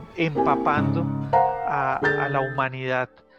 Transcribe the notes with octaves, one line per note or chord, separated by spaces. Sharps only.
A#3 C4 E4 G4 G#5
G#2 C#3
A#4 C5 F5 F#5 A#5
D3 G#4 G6 A6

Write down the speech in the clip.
empapando a, la humanidad